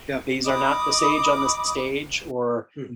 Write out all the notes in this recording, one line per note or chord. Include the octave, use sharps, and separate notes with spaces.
D#5 B5 D6 D#6